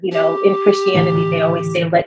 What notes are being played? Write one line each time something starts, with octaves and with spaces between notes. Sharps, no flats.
G4
A2 D3 E3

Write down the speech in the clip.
You know, in Christianity, they always say, let